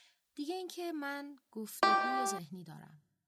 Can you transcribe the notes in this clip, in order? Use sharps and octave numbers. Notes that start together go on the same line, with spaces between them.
G4